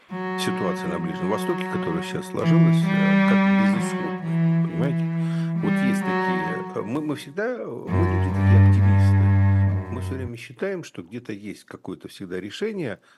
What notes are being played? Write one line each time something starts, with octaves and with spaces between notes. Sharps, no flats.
F#3
F#3
E3
G3
F#3
E3
E3
G3
F#3
F#2
G2
G2
F#2